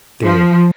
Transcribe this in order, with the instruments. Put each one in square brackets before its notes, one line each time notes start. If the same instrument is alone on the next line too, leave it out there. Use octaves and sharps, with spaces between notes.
[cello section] F3